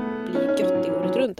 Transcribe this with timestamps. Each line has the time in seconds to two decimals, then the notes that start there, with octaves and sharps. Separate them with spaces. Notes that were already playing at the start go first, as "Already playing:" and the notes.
Already playing: A3 B3
0.35 C#4
0.48 C#4
0.62 F#3
0.75 F#3
0.89 E3
1.03 F#3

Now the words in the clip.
blir göttig året runt.